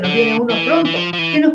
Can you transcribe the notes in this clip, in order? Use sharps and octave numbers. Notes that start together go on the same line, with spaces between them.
D3
E3
E3
F3
F3
E3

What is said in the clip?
nos viene uno pronto. ¿Qué nos